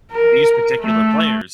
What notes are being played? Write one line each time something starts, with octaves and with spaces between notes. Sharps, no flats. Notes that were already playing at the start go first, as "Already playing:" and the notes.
A#4
A3